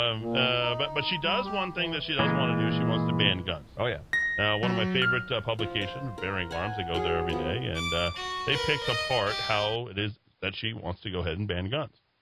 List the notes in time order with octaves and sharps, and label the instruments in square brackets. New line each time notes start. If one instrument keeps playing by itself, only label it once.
[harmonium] A#2
D#4
G3
G4
E3
[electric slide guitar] A#2 E3 G#3
[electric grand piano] A#6
F#3
F6
[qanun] F3
C5
A#4
F#5 G#5
F#3 G#4
F3 B3
[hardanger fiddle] D6
F#4
A#4 B4
D#5
G4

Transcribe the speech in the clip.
Um, uh, but but she does one thing that she does want to do. She wants to ban guns. Oh yeah. Uh, one of my favorite uh, publications, Bearing Arms. I go there every day, and uh, they picked apart how it is that she wants to go ahead and ban guns.